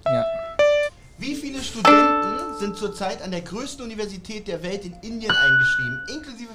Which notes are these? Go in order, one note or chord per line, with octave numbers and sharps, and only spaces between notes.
E5
D5
D4 A4
F#6